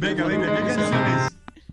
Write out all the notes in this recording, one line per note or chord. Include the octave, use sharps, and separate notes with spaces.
D#3
D#3
G#3
G#3
G#3
G#3
C3
C3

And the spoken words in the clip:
de Venga, venga, Farruko ¿qué canción es?